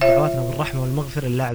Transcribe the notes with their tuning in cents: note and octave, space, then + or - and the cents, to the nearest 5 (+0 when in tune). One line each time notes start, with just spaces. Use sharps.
F4 -25 C#5 -35 E5 +15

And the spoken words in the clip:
دعواتنا بالرحمة والمغفرة للاعب